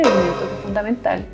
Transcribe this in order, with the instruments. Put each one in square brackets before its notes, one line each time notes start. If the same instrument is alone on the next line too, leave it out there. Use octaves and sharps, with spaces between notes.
[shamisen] C#3 C5 D#5